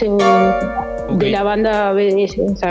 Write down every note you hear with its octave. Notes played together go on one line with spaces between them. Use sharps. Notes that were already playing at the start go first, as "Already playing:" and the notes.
A#3 C#5 D5 F5